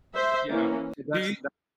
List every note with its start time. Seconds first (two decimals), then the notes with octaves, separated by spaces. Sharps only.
0.15 C5 E5
0.50 E3 A#3 C#4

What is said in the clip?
yeah. That's, you,